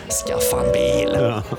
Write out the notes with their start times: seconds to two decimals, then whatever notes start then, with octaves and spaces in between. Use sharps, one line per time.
0.09 C#5 E5
0.25 A3 B4
0.37 B4
0.43 C#5
0.58 F#4 B4 D5
0.76 B4
0.86 B4
0.92 D4 C#5
1.08 B4 D5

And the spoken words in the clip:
skaffa en bil. Ja.